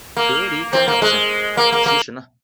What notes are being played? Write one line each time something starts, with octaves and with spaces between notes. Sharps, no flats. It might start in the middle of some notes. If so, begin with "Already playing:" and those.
A#3
C4
A#3
G#3
A#3
A#3
A#3